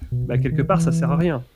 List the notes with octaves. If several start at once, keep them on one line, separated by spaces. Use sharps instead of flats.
B2
C3
D#3
E3